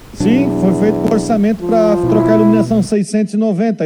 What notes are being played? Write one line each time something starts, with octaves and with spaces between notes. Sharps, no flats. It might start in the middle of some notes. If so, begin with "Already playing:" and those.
E2 B2 F#3 D4
F3
B2 E4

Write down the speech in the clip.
Sim, foi feito um orçamento para trocar a iluminação 690.